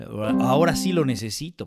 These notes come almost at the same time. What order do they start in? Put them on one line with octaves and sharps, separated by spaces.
C5 C4 G3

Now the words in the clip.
ahora sí lo necesito?